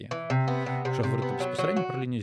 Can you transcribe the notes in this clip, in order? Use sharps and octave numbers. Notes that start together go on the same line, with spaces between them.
E3
C3
B3
C3
C3
C3
B3
F#3
F#3
F#4